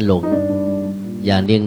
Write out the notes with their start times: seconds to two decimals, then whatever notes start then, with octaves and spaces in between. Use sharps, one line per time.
0.23 D#4
0.31 G2 D4
0.49 G2
0.67 G3
0.85 G3
1.03 A#2
1.20 A#2